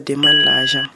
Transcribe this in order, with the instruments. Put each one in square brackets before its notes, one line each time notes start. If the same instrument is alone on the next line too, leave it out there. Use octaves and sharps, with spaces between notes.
[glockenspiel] G#6 F#7